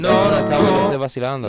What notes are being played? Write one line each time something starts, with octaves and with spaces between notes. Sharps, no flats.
A2 F#3 A3 D#5
G#2 F#3 A3